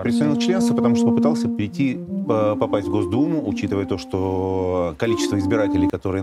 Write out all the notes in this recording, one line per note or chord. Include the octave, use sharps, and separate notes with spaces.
A#3
F3
F3
G3
D4
C4
C4
D4
F4
D4
C4
A#3
C4
F4
D4
C4
D4